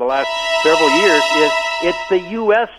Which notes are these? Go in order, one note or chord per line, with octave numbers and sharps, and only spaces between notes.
E5 A#5 B5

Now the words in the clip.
the last several years is it's the U.S.